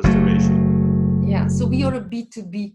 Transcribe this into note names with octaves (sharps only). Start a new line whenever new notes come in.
F#1 F#3 A3